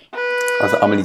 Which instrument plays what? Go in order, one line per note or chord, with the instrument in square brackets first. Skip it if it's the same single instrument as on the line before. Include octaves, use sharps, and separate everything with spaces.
[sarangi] B4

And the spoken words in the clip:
Also Amelie,